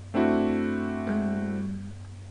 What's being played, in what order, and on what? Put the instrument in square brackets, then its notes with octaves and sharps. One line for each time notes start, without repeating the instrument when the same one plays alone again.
[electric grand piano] A3 C4 D4 E4 F#4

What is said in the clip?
음,